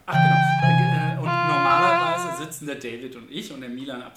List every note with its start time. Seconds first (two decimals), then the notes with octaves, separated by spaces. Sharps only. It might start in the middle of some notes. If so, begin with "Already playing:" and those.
0.13 C#3 E3 G5
0.62 C3 E3 G#5
1.27 F4
1.70 E6